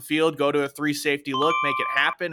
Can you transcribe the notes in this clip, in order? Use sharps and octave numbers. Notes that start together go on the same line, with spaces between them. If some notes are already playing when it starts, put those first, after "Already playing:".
C6
D6
D7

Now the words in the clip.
field, go to a three safety look, make it happen?